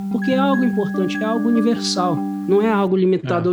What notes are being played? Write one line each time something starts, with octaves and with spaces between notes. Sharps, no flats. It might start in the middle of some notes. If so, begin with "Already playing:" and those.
Already playing: G3
G3
G#6
G3
G3 G#6
G3
D4
G3 G#6
D4
D4
G3
D4
G3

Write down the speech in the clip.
porque é algo importante, é algo universal, não é algo limitado é.